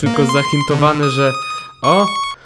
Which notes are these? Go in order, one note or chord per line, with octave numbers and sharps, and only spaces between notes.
A#3
C6
D3
D#6
C#6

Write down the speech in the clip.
tylko zahintowane, że o,